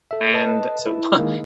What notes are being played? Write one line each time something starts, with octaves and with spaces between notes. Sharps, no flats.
A4 E5
B4 D#5 A5
E4
D#3 G#3 A#3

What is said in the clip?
and so